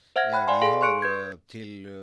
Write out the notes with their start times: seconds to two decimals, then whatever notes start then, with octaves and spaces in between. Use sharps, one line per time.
0.16 C5 E5 F#5 F6 G#6 A#6
0.33 G5 B5 F#6
0.47 D5 F5 G#5 C6
0.61 G#4 A4 F5 G#5 C6
0.81 C6 C#6 F#6 C#7 D7
1.02 B4 G6 G#6